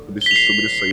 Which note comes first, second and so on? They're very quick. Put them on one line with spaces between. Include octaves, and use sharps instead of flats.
G7 B6 F7 C7